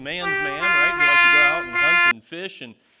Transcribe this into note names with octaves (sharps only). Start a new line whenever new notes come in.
G4
F4
F4
F4